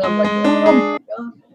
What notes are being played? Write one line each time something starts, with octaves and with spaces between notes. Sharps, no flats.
G#3
G#3
D4
G#4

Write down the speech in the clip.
I'm like, "Oh my god."